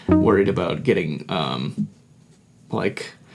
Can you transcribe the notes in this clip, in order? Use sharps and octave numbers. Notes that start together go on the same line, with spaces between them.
F#2 D#4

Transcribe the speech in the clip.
worried about getting um, like